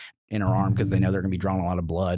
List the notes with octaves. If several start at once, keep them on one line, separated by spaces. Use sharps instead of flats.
A#2
F#3
G#2
D4
A#2